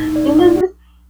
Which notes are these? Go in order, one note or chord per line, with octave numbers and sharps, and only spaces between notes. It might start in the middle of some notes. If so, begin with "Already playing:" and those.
Already playing: A2 D#4
D5